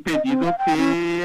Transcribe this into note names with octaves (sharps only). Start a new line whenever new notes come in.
D#5
C4
F5
G5
C#4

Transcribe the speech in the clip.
pedido que